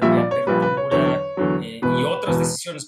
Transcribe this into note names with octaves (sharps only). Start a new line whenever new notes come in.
A#1 A#2 G3 E5
D5
C#5
A#1 A#2 G3 B4
B4
C#5
E2 D3 F#3 C#5
E2 D3 F#3
E1 E2 B2 B4
E1 E2 B2